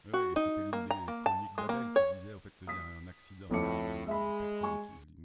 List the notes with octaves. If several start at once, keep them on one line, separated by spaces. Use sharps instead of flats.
F#4
D#4
A#3
A#5
A#3
A5
G#3
A#3
C#5
D#6 B6
F2 A2 D6 C#7
G#3 E5 B5
G#5 C#6